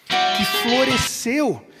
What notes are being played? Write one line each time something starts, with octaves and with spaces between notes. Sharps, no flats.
G3 E4 F#4 D5
G4
G#4
E4 G4
D2 C4 E5 B5